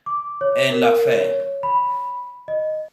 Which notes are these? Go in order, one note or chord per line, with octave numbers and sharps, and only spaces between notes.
D6
C#5
A#4
C#5
B5
D#5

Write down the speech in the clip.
en la fe.